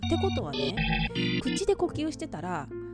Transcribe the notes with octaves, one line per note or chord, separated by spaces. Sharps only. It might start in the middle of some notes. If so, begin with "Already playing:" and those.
F#2 A#3 F#5
B3 G4 G#4 C#5 D5 A5
F#1 D#3 E3 A3 G5 G#5
B2 F3 G3 B3 D4 F4
F3 B3 D4 E4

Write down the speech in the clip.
ってことはね口で呼吸してたら